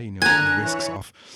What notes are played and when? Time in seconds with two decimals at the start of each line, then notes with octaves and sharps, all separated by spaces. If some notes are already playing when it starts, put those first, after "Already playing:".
0.22 D3 A#4 G#5 A#5 F#6 G#6
0.62 E3 C#5